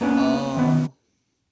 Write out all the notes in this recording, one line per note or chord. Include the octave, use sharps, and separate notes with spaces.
A#3 B3 C#4 D4
D#3 B3